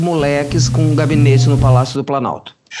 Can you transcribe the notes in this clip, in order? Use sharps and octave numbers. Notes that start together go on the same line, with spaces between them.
D3
C3
B2
B2
B2
B2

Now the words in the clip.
moleques com um gabinete no Palácio do Planalto.